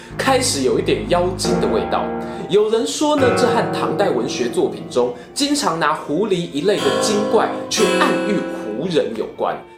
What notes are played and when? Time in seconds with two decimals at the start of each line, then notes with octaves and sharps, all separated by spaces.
0.10 G#1
1.44 D#2 F3 A#3
3.18 E2 A2 D#3 F#3
6.78 G#2 C3 D#3 G3 B3
7.77 F#3 C4 E4 F#4 G#4